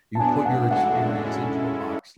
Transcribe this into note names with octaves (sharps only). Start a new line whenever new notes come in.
A5
A2 F#3 B3 D4 G#5
F#5
A2 G#3 D4 F#4 A4 F#5
F#5
G#3 C#4 E4 A4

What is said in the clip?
You put your experience into a box